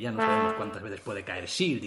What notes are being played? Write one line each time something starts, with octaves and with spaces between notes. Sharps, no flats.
A3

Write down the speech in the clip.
ya no sabemos cuántas veces puede caer S.H.I.E.L.D.